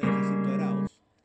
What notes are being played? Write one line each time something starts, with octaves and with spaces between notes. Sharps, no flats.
C#3 G3 G#3 A#3